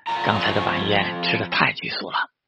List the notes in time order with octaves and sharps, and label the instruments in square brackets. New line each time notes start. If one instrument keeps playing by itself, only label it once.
[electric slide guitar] F2 F4 A#5